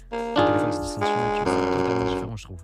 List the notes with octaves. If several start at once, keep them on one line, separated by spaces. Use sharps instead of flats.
A#3
D#3 D4 F4 G#4
G#3
F#2